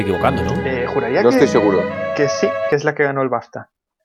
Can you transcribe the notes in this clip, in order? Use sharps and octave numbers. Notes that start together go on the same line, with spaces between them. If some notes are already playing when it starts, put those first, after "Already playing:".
Already playing: G#4 B4
E2 B2 F#3 C#4
G#4 B4
F#2 D#3 G#3 C#4 B4 D#5
C#5 E5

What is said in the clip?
equivocando, ¿no? Eh, juraría no que, estoy seguro. Que sí, que es la que ganó el BAFTA.